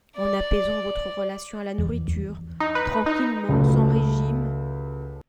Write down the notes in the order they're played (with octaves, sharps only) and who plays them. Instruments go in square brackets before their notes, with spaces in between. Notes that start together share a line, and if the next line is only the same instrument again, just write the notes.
[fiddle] D5
[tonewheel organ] E2
[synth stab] D#4
B4
D#4
[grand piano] C#2 F#3 A3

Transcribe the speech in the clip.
en apaisant votre relation à la nourriture, tranquillement, sans régime,